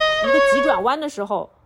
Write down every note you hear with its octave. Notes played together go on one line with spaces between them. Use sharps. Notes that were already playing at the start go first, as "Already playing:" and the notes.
Already playing: D#5
C#5